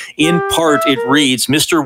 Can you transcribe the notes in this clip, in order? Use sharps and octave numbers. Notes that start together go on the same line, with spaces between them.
G4
E5
A#4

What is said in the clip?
In part, it reads Mr.